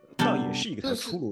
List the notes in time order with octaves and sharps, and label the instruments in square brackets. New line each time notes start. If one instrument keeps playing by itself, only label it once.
[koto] C3 G3 D4 A4 [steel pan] B3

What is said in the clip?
倒也是一个他的出路。